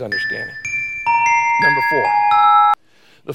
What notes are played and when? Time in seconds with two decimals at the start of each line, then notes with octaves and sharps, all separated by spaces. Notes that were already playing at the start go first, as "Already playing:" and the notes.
0.12 A6
0.65 D7
1.07 A#5
1.26 C7
1.62 G#6
2.05 G#5
2.31 E6